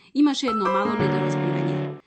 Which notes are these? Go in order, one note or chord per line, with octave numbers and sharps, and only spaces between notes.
E6
C5 B5 D6
A#3
D3 F#3